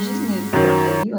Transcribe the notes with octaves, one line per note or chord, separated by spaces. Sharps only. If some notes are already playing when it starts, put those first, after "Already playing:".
Already playing: G#2
F#2 D#3 F#3